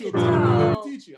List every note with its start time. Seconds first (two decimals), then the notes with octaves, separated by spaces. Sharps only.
0.13 G2 A#2 F3 D4 G4
0.32 C3
0.39 A#2
0.57 D3